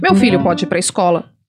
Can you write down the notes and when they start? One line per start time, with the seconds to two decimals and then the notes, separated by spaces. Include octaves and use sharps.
0.09 G3
0.19 B3
0.29 C#3
0.40 A3
0.50 D4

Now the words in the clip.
meu filho pode ir para a escola